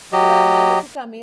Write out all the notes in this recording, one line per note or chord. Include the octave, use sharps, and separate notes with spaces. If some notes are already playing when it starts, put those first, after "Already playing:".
F#3 G4 D#5